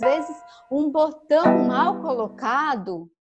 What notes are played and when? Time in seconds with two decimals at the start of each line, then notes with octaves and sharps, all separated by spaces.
0.03 F5 B5
1.43 G3 B3 E4 D#5 E5 A5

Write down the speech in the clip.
vezes, um botão mal colocado